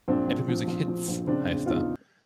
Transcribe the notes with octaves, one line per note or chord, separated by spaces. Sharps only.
A#1 C4 D4
A#1
F3
F3
F3
A#1
C#3 C4 D4
E2
E2 D#4 F4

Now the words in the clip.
Apple Music Hits heißt da.